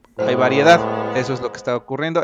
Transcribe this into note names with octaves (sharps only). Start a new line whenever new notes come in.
A2 G#3 B3 C5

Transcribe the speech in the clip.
hay variedad. Eso es lo que está ocurriendo.